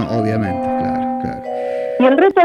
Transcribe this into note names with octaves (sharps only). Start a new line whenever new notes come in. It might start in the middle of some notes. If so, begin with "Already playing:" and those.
D4 E5 F5
B3 C5 G5
B4 C#5 D#5 F#5